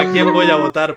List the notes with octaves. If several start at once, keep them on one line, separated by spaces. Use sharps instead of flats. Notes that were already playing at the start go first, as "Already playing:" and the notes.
Already playing: F#3 F#4
D#4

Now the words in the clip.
a quién voy a votar,